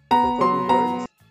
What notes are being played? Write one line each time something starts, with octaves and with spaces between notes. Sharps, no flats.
B3 A#5
F#3 C6
B3 A#5